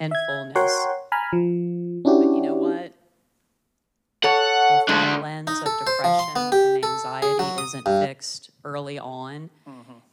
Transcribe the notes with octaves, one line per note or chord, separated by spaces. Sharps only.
E5 G#6
F#4 A#4 C#5 F#5 G5 C6
G#5 A#5 B5 F6
F3
C#4 D4 E4 F#4 G4
A4 C#5 F#5
G#3 A3 D4
D#4
A4
C5
F3
C6
B3
G4
A4
G#4
F#3
D#6
G2